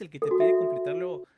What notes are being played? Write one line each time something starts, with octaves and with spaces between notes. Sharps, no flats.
A4
F#4
E5